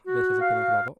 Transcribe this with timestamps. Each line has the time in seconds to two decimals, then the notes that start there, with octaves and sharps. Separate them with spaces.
0.07 F#4
0.41 F5